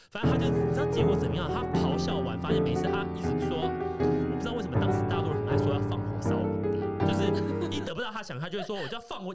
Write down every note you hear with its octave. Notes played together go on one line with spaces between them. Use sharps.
E1 E2 C#3 E3 G#3 A4
G#4
G#4
G4
G#4
A#4
E1 E2 C#3 E3 G#3 A4
F#4
F#4
F2 D3 F3 A3 G4
G4
G4
F2 D3 F3 A3 G4
F#4
G4
E2 C3 D#3 G#4
G4
F#4
G4
E2 C3 D#3 G#4
A1 G2 D3 G3 A4
F#4
G4
G4
G#4
A1 G2 D3 G3 G#4
G2 E3 G3 A#3 A#4
A4
G#4
G4
G2 E3 G3 A#3 G4
G4
G#4
A#4